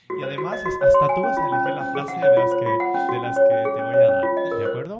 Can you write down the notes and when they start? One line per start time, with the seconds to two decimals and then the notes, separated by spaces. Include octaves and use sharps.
0.10 F#4
0.23 C5
0.38 F#4
0.52 D#5
0.66 F#4
0.81 C#5
0.94 C6
1.09 G#5
1.23 C#4
1.37 F4
1.52 C#4
1.66 C5
1.81 C#4
1.95 G#4
2.08 F#5
2.22 C#5
2.37 F4
2.52 C5
2.66 F4
2.80 F#5
2.94 C#4
3.09 F#4
3.23 C#4
3.36 C#5
3.51 C#4
3.65 G#4
3.79 C#4
3.94 C#5
4.09 C#4
4.23 F4
4.37 D#5
4.51 A#4
4.65 C5